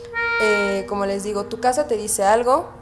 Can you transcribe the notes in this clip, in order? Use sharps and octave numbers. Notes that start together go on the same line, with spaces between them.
A#4